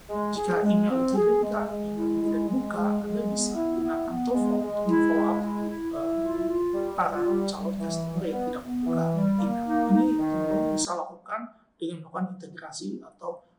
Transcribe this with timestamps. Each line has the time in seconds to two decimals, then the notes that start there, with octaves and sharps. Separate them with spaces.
0.10 G#3
0.37 G#4
0.62 G#3
0.89 C4
1.15 G#4
1.43 G#3
1.69 G#3
1.95 E4
2.22 G#3
2.49 G#3
2.75 G#3
3.01 G#3
3.29 B3
3.55 E4
3.82 B3
4.08 B3
4.35 G#3
4.62 G#3
4.88 E4
5.15 G#3
5.41 E4
5.68 E4
5.94 E4
6.21 F4
6.48 F4
6.73 G3
7.00 F4
7.27 G3
7.53 G3
7.80 E3
8.07 G3
8.33 B3
8.60 B3
8.87 E3
9.13 G3
9.39 A#3
9.66 D#4
9.93 D#4
10.19 D#3
10.46 D#4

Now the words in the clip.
Jika email dikirimkan, emailnya tidak dibuka, Anda bisa gunakan telepon untuk follow up uh, para calon customer yang tidak membuka email. Nah, ini teman-teman bisa lakukan dengan melakukan integrasi atau